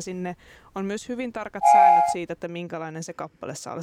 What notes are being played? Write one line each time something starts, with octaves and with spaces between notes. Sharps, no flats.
F5 G5 G#5